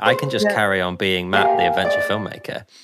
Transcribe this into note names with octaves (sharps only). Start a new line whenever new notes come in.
C5
G4 A#4 F5 G#5
D5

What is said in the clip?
I can just yeah. carry on being matt the adventure filmmaker.